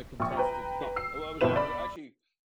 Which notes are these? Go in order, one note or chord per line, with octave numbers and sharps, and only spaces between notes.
A#1 C#6
B4 G5 A#5
E6 C7
G1 F2 B2 E4 B4 E7
D5 B5